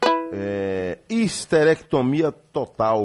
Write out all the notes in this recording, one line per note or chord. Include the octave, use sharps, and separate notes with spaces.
E4 B4